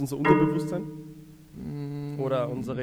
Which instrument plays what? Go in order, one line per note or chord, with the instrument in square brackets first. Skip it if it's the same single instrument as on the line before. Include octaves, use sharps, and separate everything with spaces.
[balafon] D3 D#3 F#3 D4 D#4 A4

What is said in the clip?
unser Unterbewusstsein? Mm, Oder unsere